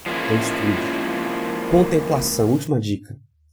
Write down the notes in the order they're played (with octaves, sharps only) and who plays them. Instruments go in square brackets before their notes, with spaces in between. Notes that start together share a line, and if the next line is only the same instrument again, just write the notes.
[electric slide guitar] F3 G#3 A#3 C#4 E4